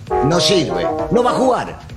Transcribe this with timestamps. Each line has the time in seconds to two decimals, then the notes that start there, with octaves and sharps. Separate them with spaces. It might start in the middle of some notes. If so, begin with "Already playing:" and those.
0.10 D#3 F#4 G#4
0.30 D#3
0.50 F#2
0.69 D#3 F4 G4
0.83 E4 F#4
0.88 D#3
0.98 D4 E4
1.07 D#3
1.12 C#4 D#4
1.26 A2 C#4 D#4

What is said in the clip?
no sirve. No va a jugar.